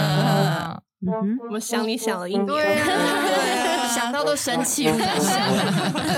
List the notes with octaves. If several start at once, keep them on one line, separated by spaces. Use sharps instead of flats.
G3
A3
A#3
A#3
A3
G3
G3
F3
F#3
D#3
E3
D#3
D3
C3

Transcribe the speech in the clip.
啊嗯哼，我们想你想了一年，对啊， 想到都生气，不想想。